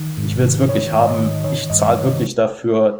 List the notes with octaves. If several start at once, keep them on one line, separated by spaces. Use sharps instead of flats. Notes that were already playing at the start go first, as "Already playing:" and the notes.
Already playing: D#3
G#2
D#3
D#3 C#5
G#2
D#5
D#3
D#3 C#5
G2 D#5
D#3 C#5